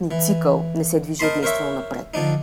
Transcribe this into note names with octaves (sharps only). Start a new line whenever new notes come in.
E3
A#4 C5 D#5 A5 B5 C6
A#4 C5 C#5 E5
D3 F3 D4 D#4